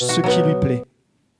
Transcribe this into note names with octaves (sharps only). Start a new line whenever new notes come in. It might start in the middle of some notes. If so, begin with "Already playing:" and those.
Already playing: B2
F#4
F#3 B3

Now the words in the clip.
ce qui lui plaît.